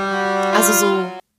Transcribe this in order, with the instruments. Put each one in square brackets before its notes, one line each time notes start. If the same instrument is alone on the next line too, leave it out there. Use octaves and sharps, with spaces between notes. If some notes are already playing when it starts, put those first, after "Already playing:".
Already playing: [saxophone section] G3
[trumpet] F#4
F4
[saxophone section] F#3